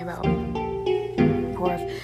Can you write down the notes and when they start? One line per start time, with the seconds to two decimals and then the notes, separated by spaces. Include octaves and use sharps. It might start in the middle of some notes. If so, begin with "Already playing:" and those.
Already playing: F#4
0.23 D#2 D3 F3 A#3 F4 G4
0.55 G4 A4
0.86 F#4 G#4
1.18 G2 D#3 G#3 B3 F4 G4
1.65 F4 G4